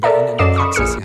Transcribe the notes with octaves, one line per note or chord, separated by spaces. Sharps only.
A4 A#4 D5 E5 A#5
F#2 A4 D#5 D6 C7 E7
B5 C#6 D#6
A#1 G#4 F6 C#7